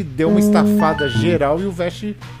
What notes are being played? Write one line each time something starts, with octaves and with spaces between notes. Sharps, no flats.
G#3
A5
F#6
A2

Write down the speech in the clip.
deu uma estafada geral e o Vest